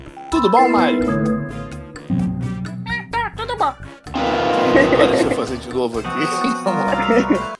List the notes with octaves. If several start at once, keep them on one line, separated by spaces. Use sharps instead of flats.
G5
B5 C6 E6 A6
B3 E4 A#4 B4 A6 C7
D#4 B4
D3 A3 C#5 D#6 G#6
B2 F3 F#3 C4
C4 D#4 F4 F#4 A#4 B4
F3 B3 C4 F#4 F#5 D#6
G3 F4 A#4
F#3 F5 A#5 D6 E6
A3 B4 C#6